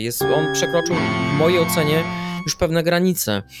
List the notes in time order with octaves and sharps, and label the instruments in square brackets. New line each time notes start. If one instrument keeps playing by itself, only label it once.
[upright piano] C#3 [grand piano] G4 [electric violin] G#6
[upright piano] F2 A2 [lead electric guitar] F3 [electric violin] C#6 C#7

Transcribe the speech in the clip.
Jest, on przekroczył w mojej ocenie już pewne granice.